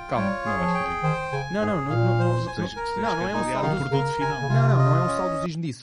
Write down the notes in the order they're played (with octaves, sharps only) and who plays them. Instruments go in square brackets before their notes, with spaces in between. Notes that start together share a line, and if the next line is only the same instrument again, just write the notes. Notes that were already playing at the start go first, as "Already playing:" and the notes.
Already playing: [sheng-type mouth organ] F4 G5
[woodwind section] G3 [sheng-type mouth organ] C#5
[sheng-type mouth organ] G#4
[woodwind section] F3
[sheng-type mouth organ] G5
[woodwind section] D#3 [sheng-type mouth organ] C5
[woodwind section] C#3 [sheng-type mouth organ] G#5
[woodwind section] G#2 [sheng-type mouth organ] G#4
[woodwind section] A#2 [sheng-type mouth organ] F5
[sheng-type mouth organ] C5
G#5
A#4
G#5
D#4
[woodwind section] D#3 [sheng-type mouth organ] F5
[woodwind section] C#3 [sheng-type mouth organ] A#4
[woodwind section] C3 [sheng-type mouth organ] G#5
[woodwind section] C#3
[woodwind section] C3 [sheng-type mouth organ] F4
[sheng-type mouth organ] D#5
C#4